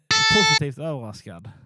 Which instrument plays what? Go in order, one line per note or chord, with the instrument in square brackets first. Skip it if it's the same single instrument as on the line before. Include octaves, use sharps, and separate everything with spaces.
[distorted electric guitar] A4